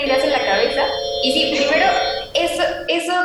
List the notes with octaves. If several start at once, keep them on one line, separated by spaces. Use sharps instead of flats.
A4 A#4 C5 C#5 F5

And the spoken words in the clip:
ideas en la cabeza. Y sí, primero, eso, eso